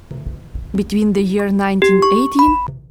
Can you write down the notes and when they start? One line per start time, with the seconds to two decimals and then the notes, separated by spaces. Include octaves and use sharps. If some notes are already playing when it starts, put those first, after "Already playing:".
1.82 G4
2.02 C#6
2.39 B5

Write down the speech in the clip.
between the year 1918